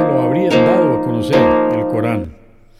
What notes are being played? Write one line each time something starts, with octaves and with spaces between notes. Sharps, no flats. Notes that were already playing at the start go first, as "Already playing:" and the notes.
Already playing: F3 A#3 D#4
F3 A#3 D#4 A#4
F3 A#3 D#4 A#4